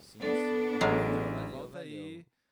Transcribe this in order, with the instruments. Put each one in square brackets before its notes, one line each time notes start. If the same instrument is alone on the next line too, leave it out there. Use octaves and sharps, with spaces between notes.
[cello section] B3 D4 [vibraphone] A4
[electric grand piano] A1 [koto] F#3 G#3 F5